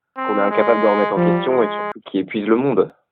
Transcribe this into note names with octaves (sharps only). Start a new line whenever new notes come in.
C4
G#3
F3 G3
G#3